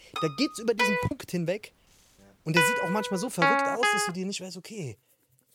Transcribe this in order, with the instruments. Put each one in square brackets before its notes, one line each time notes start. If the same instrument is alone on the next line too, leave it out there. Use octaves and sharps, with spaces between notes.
[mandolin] D#6
B4
[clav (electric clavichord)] B4
C#4
G#4